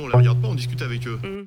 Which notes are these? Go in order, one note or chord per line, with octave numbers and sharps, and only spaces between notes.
B2